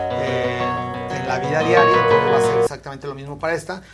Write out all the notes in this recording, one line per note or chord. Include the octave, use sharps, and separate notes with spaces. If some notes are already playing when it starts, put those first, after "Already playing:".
Already playing: F#2 F#3 D#5
B2
B2
B2
F#3 C#5
F#3
B2
F#3
F#3
B2
A#2 D#5
F#3 C#5
A#2 B4
A#2 B4
F#3
A#2